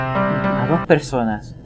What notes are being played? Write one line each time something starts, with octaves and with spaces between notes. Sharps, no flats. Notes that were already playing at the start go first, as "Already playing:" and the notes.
Already playing: C3 C4
G3
G3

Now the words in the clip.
a dos personas.